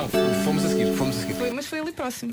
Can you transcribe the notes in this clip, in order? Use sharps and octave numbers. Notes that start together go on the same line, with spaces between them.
G3 C#4 F#4 A4 E5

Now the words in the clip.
Não, fomos a seguir. Fomos a seguir. Foi, mas foi ali próximo.